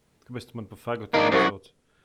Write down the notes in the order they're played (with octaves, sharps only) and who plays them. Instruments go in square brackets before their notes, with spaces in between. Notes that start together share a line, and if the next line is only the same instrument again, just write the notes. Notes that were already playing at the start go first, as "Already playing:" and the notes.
[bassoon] D#3 [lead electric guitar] A#3 D4
[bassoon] C2 [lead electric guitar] F#2 F#4